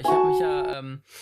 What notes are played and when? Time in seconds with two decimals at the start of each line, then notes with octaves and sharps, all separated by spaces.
0.04 G#5
0.08 F#4
0.12 A5